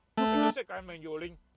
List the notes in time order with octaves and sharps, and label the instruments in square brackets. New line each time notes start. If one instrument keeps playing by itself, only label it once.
[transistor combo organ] A3 [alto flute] C4
[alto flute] D4